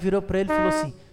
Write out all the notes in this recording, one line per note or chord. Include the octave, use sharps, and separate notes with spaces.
D#4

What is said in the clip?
virou para ele e falou assim: